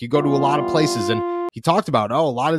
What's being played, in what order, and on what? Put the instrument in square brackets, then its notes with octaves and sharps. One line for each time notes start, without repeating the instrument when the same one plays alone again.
[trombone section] E3 G3 B3 F4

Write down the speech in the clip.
You go to a lot of places, and he talked about, oh, a lot of